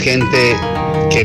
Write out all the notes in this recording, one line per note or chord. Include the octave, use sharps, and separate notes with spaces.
B4
D#4
G#5
A#3
D#3
D#3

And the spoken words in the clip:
gente que